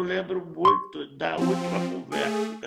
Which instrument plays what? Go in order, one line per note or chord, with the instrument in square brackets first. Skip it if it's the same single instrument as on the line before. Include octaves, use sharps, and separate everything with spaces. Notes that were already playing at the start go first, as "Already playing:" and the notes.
[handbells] C6 C#6
[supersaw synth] F3 C4
A3 G#4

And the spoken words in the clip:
lembro muito da última conversa que